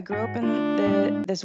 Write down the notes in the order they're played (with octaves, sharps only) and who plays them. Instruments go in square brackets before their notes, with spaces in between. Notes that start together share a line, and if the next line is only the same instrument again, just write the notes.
[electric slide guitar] G#2 F#4 G#5
[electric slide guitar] D3 A3 F4 [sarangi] D4
[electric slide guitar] A2 G#3